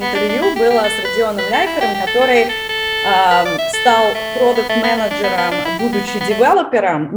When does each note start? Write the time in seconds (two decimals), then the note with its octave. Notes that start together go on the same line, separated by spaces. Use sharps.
0.01 B3
0.15 D4
0.29 D4
0.42 E4
0.56 G4
0.70 G4
0.84 A4
1.05 B4
1.39 B4
1.53 A4
1.66 E4
1.81 G4
1.94 G4
2.07 A4
2.21 A4
2.35 G4
2.49 A4
2.69 A4
3.31 B4
3.45 D5
3.58 E5
3.73 A4
4.15 A3
4.55 B3
4.69 A3
4.84 B3
4.97 A3
5.11 D4
5.24 B3
5.37 B3
5.51 D4
5.65 E4
5.79 G4
5.93 B3
6.07 B3
6.21 B3
6.31 A3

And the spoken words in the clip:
интервью было с Родионом Ляйфером, который стал продукт-менеджером, будучи девелопером,